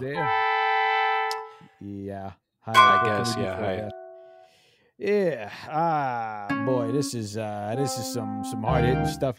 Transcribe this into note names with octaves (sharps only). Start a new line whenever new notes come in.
A4 G5 G#5 B5
F#4 E5 C6 D6
C#4
C4
C#2 D#3 F5 G5